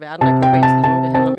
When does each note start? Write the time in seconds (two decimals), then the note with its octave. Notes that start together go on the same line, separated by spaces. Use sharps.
0.21 C3 A5
0.42 G5
0.53 C3
0.63 A5
0.84 C3 A5
1.14 C4 A5